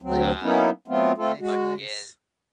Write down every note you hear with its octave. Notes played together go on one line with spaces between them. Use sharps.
D2 F#3 C4
F#3 A#3 B3 C#4 D#4 E4
F#3 A3 B3 C4 F4
A3 C4 F4 A4
G#3 F#4